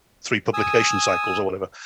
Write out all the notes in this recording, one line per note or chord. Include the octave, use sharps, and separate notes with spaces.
G#5 D#6 E6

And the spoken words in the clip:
three publication cycles or whatever.